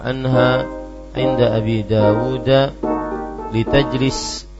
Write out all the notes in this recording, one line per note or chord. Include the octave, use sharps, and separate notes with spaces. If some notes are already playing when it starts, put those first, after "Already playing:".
C4 D#4 G4 C5
C4 D#4 G4
C4 D#4 G4 A#4
A#3 D#4 F#4 A4
G4
A4
A#3 D#4 F#4 A4
A4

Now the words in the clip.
anha inda Abi Dawud litajlis